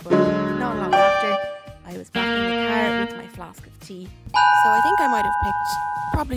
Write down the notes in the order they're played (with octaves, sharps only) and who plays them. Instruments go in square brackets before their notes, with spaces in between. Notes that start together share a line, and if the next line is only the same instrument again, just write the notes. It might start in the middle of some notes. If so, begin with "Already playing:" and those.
[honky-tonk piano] D3 F#3 G#3
[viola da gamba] D5 [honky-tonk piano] G5
[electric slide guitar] A#3
[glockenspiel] G#5 A5 B5 F#6 G6 F7